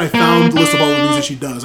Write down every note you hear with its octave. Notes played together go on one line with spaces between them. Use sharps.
A#3
D4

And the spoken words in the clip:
I found the list of all the things that she does.